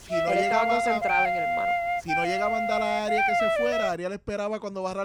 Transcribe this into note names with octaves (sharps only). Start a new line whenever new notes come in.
E5
F5
F5
G5
F5
G5
F5
F5
G5
F5
E5
D5
E5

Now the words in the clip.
Si no él estaba a- concentrado en el hermano. Si no llegaba a mandar a Aria que se fuera, Aria le esperaba cuando bajara